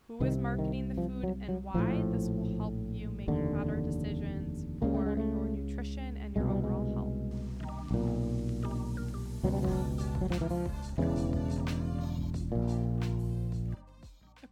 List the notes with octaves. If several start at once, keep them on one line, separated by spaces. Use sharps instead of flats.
C2 C3 D#3
D#3
F3
F#3
F#3
A#1 A2 F3
F1 D#2 D3
C#2 C#3 A#3
A3
G#3
A3
C2 B2 G#3
G3
G#3
B1 A#2
C#2 B2 F#3
G3
F#3
F#3
F3
E3
F3
E1 E2 C#3 E3
A#1 A#2